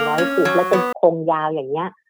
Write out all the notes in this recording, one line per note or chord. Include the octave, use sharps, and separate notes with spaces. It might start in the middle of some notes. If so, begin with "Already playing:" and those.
Already playing: A#3
C#4
F#3
B3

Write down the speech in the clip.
210 และจะคงยาวอย่างเงี้ย